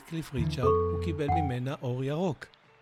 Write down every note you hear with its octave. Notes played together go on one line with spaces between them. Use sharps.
D#2 D3 E3
F2 B3 A4 C#6
F2 F#5 G5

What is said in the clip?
קליף ריצ'ארד, הוא קיבל ממנה אור ירוק.